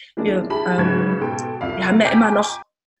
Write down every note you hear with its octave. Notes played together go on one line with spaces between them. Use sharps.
E3 G#3 A#3 D4
E4 G4 G#4 A5 B5
G#2 C#3 F#4 B4 C#6 G#6
B2 A4 G5 C6
C2 F2 E5 F5
G5 G#5 A#5 D6 G6 B6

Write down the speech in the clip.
wir, ähm, wir haben ja immer noch